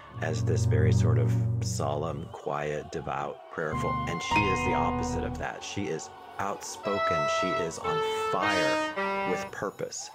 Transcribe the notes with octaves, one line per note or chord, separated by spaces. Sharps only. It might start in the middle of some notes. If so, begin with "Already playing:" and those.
F#2 A#2
D2 B2 C6
D#1 D#2 B2 B3 A#5 D#7
E5
A4
D#4
G3